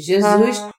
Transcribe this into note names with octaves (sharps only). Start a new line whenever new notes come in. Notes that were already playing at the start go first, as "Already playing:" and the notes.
G#3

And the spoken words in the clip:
Jesus